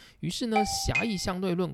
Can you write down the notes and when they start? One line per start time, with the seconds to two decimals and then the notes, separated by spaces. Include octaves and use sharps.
0.56 G5
0.95 C7 D#7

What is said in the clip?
于是呢，狭义相对论。